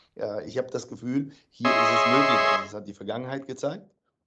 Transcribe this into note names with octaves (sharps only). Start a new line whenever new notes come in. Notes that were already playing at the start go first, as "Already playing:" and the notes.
G#4 C#5 D#5 E5 C6